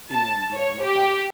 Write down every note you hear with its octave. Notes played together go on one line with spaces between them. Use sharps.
A5
C#5
G4